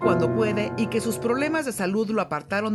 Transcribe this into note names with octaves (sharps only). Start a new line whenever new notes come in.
F#1 B2 E4 F4 C6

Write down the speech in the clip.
cuando puede y que sus problemas de salud lo apartaron